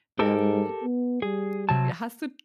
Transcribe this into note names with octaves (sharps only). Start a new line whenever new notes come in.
G#2 G4 A4 A#4
B3
G3 G#4
C3 F#3 A5